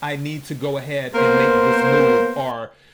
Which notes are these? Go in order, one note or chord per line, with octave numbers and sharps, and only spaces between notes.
A#3 B3 A#4 C5